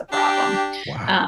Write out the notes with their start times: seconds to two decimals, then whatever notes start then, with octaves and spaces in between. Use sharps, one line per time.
0.12 D4 G4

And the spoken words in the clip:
a problem. Wow.